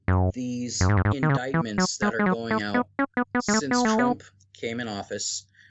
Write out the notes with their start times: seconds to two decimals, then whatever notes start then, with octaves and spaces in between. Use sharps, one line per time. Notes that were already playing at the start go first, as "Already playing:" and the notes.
0.08 F#2
0.81 F#2
0.89 G#2
0.97 F#2
1.05 G#2
1.23 D#3
1.30 C#3
1.54 E3
1.78 F#3
2.02 G#3
2.19 G#3
2.26 F#3
2.51 A3
2.74 B3
2.99 C#4
3.17 B3
3.35 B3
3.48 G#3
3.54 A3
3.71 B3
3.85 A3
3.99 B3